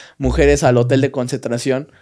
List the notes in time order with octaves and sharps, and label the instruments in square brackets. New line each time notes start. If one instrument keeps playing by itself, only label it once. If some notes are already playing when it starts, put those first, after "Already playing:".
[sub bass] B1
B2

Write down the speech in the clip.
mujeres al hotel de concentración.